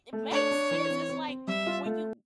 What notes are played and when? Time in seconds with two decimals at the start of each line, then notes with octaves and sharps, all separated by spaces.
0.13 A3
0.31 D4 C#5
0.51 D4
0.71 E3
0.89 C4
1.09 C4
1.28 C4
1.48 G3 E5
1.67 F4
1.86 A3